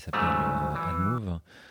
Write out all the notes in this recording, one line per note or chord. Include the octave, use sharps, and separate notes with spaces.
G#2 C#3 F#3 G3 A3
E3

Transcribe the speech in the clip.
s'appelle AdMove,